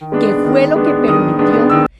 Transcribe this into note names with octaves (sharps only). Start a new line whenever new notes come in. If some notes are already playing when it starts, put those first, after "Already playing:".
Already playing: D#3
G#3 B3 D4
D#3
G#3 B3 D4
D#3 D#6
G#3 B3 D4
D#3 E6